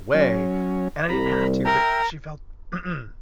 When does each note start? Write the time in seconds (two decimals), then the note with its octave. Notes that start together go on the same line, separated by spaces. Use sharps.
0.14 F#3 C#4
1.09 C2 A#5 B5
1.65 A#4 E5 G5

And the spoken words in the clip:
way and I didn't have to, but she felt